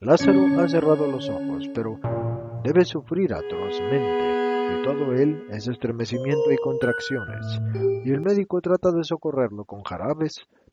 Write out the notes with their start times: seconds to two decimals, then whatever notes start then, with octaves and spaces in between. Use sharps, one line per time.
0.19 D3 C#4 C#5
2.04 A#2
3.35 B3 G#4
6.14 C5
6.31 A#4
6.82 F#6
7.28 A2
7.75 G4